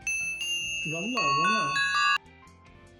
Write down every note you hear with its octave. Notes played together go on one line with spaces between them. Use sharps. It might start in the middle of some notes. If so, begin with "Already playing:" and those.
E7
F7
C#6
F#6
G#6
D6